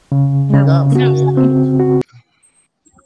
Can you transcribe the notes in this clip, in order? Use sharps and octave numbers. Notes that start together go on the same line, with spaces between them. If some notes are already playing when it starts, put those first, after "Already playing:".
C#3
C#3
F#4
C4
F#4